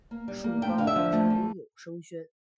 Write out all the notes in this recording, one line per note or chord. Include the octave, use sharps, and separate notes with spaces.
A#3
G3
A#3
A3 G5
D3 F5
E5
F3
A3
E3